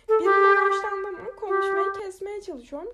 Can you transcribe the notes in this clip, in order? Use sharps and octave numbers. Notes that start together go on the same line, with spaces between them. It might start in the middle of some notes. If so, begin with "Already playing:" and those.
A4
G4
G4